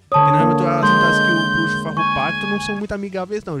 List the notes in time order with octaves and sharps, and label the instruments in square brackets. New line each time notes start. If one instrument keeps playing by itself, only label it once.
[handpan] D3 C#5 [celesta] A5 D#6
[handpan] A#3
[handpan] G#3 [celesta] C6 [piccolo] G6
[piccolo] G#5 [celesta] C#6